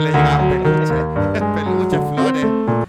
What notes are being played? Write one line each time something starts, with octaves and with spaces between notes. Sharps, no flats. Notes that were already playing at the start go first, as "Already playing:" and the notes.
Already playing: D#3
D2
F#3
D#3
D#2
G2
G#3
F#3
D3
C4
A3
A#2